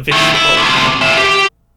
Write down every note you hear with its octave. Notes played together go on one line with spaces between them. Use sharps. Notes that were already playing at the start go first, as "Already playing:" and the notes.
D#3 E4
E4
D2 C3
A#2 E5
G4